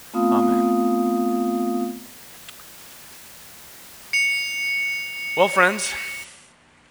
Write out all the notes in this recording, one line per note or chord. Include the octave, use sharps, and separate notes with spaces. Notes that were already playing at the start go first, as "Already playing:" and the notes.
A3 B3 C4 F4 F5 D#6
C#7 F7